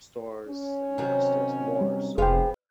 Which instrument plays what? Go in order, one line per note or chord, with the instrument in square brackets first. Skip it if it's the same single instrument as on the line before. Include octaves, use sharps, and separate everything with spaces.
[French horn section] C#4
[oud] C3 D#3 F#3
[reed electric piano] G3
[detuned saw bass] F1 [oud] B3 C5 F5 [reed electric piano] G#4 G5